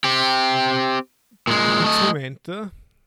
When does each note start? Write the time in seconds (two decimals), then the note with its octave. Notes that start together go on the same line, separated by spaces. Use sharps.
0.04 C4 G4
1.47 A#2 G#3
1.84 A3 D#5